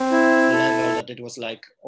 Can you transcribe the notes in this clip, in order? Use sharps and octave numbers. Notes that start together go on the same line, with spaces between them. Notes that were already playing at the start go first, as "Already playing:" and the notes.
Already playing: C4
E4
A4